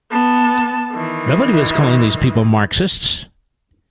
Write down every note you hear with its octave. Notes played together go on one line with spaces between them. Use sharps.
B3 A5
D#3 E3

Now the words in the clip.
Nobody was calling these people Marxists